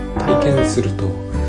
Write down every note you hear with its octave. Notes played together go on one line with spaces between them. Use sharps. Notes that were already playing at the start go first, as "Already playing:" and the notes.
G#1
D4
C#4
D#4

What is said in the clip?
体験すると